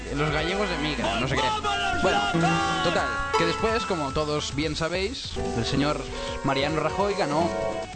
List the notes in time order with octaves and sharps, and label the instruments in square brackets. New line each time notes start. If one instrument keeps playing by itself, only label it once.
[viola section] G4 A4 B4 E5 F#5 G5
B3 D4 G#5 B5 C6
[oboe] F5
[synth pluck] E3 [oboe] C#4
[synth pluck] A4 B5 [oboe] E6
[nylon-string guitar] A3 B3 G4
[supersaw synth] A#4 C5 C#5
[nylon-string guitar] F#4
A3 E4